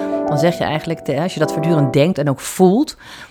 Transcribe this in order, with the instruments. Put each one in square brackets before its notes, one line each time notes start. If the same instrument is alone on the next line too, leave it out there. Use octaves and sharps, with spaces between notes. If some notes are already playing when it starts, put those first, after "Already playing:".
Already playing: [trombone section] A2 G3 D4 [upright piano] E5
[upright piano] E5
F#5
E5
[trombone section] E3 G3 C#4 E4 G4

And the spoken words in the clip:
dan zeg je eigenlijk, als je dat voortdurend denkt en ook voelt,